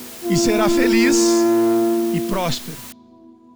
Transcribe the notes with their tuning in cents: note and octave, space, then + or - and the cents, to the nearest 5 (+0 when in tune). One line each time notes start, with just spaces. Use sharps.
A#3 -35 F4 -35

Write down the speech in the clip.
e será feliz e próspero.